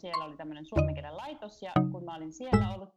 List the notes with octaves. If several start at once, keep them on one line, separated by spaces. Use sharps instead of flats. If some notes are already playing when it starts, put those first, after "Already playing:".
C6 C#6
E2 D3 D#5
C#3 F#3 D#4
G1 F#2 A2 G#3 E6 B6